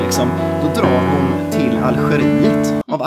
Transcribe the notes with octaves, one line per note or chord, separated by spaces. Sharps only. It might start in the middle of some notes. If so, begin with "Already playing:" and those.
Already playing: F#2 B3
E3
E4
B3
F#2
E3
D4
A3
D2
D3
D4
A3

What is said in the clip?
liksom. Då drar hon till Algeriet av mm.